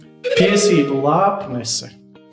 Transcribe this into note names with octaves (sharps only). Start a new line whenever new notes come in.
B4
C#5
A#4
E5
G#4